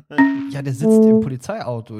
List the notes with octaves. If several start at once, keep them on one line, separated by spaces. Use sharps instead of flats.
C#4
A3